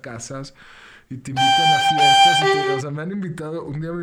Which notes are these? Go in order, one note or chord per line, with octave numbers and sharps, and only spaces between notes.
G5
G5
G4